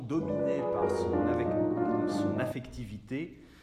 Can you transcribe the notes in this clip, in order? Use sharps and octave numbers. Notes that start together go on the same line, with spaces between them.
F#2 F3 G#3 B4
D5
B4
D5
G#4 B4
G#4
F2 F3 G#3 F#4 A#4
D4 F4
A#2 F#3 D#4
F#4
D4 F4
D4
G#2 D#3 G#3 D4
D#4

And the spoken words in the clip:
dominée par son, avec, son affectivité,